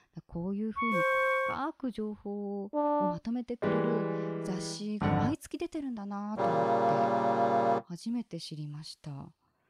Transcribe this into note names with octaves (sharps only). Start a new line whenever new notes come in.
C#6
C5
D4
E3 G3 G#3
G#1 F2 D3 F#5
A#2 C#3 G3 A#3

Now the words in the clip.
こういうふうに細かく情報をまとめてくれる雑誌が毎月出てるんだなと思ってって、初めて知りました。